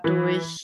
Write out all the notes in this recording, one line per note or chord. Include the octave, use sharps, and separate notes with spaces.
E3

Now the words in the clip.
durch,